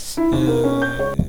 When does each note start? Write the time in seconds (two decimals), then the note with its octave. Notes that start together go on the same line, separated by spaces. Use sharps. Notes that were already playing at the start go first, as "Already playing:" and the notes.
0.17 E4
0.32 D#2
0.47 A#3
0.64 C#4
0.82 G6
0.99 C#5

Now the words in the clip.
euh,